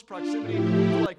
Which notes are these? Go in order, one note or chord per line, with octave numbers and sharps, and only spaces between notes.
D4 F4
A2 F3 E4 G4